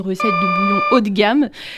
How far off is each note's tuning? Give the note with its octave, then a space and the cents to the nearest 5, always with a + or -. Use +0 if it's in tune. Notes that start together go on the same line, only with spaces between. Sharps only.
D5 +0 D6 +30